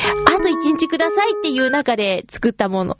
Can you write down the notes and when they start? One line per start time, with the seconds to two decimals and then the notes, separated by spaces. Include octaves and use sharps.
0.04 G#4
0.39 E4
0.52 C#6
1.02 G#4
1.58 G6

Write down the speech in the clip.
あと1日くださいっていう中で作ったもの。